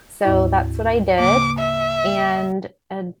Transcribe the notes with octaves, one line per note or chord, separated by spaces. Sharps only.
D2 G#2 E4
C#3 A#3 D6
E5